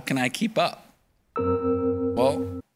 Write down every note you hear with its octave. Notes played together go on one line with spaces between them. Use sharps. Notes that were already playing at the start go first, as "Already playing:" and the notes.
F#2 C4 A#4 E6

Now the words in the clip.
can I keep up? Well,